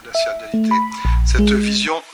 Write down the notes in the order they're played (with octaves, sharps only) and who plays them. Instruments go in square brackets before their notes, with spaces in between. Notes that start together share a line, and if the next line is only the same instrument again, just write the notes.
[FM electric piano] E5
A3
B5
A#1
G#3